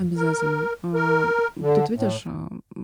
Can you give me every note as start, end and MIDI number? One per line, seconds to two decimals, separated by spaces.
0.16 0.73 70
0.94 1.48 70
1.62 1.85 50
1.96 2.17 45